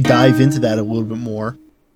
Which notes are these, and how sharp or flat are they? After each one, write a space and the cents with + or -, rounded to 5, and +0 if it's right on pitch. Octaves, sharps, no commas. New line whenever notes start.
D#4 +0 G5 +0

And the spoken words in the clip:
dive into that a little bit more.